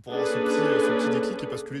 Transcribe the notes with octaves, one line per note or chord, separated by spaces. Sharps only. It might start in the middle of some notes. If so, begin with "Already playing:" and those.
A#3 C#4 D4 G#4 A4 B4